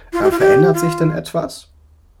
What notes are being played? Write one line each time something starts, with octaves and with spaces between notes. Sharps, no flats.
F4
G4
F4
G4
F4